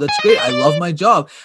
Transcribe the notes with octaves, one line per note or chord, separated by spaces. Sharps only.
G#5
D#5
C5
D#5
D5